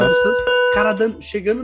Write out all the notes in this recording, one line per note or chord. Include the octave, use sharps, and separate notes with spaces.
B4
B4